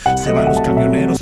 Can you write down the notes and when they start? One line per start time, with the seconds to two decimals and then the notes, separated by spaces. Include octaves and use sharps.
0.06 C2 F#5
0.26 C3 F#3 A3 D#5
0.37 E5
0.46 C2 F#5
0.56 A5
0.67 C3 F#3 A3
0.77 E5
0.87 C2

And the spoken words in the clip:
se va a los camioneros,